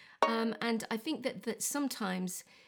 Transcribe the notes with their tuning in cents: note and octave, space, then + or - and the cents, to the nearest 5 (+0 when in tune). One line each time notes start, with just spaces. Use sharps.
D#4 +0 C#5 +0